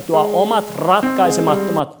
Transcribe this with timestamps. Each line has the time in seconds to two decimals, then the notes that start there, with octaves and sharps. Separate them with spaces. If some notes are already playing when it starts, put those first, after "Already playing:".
0.13 G#3
1.03 C4
1.25 G#3
1.48 G3